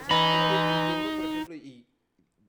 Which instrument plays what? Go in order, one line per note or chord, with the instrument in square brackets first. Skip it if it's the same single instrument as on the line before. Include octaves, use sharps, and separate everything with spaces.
[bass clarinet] E3 [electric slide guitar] D#4 [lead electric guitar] B5